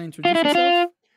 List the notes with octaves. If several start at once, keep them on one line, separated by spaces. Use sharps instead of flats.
F4
E4
D4
F4